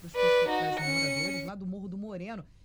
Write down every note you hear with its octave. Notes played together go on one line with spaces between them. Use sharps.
B4 D5
D#4 F#4
C#4 C#7